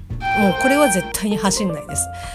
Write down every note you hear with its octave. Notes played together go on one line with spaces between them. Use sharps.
G5
G5